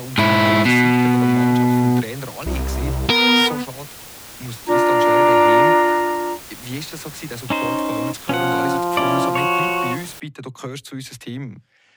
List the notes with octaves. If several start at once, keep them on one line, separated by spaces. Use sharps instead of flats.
G#2 E4
B2
C2
B3 A#4
D4 F4 A#5
C#4 D#4 C5
F3 C#4 F#5
C#4 E4 D5
F#4 C#5